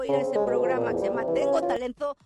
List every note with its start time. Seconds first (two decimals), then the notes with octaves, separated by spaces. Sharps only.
0.09 C#3
0.20 C4
0.35 G#3
0.46 B2
0.63 F3
0.76 A#2
0.89 E2
1.01 G3
1.14 C3
1.27 E3
1.41 C#4
1.62 F4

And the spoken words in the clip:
a ir a ese programa que se llama Tengo Talento.